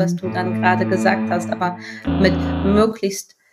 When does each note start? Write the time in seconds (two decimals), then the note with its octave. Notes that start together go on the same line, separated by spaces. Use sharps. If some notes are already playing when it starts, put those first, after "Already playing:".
0.24 A2
2.07 E2 C#4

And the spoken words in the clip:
was du dann gerade gesagt hast, aber mit möglichst